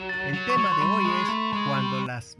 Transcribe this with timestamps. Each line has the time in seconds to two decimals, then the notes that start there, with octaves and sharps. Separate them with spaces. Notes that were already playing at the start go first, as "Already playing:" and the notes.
Already playing: F#3
0.09 A6
0.33 F#3
0.50 C#6
0.57 F#3
0.72 C6
0.81 G3 B5
1.05 G#3
1.28 A3
1.53 G#3
1.77 G3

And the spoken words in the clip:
El tema de hoy es cuando las